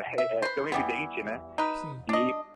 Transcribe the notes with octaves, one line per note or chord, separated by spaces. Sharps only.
E5
B4 C5
E3 G3 B3
D#4 B4
D4 D#5